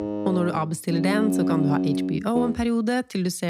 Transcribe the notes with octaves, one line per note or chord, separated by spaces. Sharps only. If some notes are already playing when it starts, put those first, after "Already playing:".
Already playing: G#2
F#2
E2